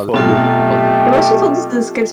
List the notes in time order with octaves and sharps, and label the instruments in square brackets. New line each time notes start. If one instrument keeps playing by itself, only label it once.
[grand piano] B2 F#3 [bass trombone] A3 [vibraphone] C4 F4 A4 [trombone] G4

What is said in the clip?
foda. foda. Eu gosto de todos aqueles